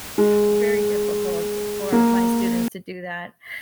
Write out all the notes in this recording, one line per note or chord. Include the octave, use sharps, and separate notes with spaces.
G#3
A#3